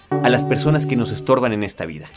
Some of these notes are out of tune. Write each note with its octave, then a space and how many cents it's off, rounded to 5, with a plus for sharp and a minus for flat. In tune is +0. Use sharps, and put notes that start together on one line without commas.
D3 -25 C#4 +35 F#4 +30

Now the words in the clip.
a las personas que nos estorban en esta vida.